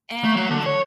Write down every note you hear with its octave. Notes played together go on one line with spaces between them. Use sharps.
A3
F#3
D3
C#5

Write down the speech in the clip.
And